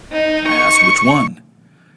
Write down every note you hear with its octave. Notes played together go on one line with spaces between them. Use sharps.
D#4
C#6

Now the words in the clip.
I asked which one.